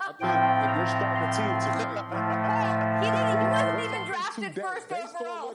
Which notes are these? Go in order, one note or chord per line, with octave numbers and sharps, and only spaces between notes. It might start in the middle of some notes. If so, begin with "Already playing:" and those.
A2 F3 C4 G5
A#5
C6
A2 F3 A3
C6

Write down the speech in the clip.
I think if you're starting a team today, Paul, he didn't. Today, he wasn't even drafted first overall.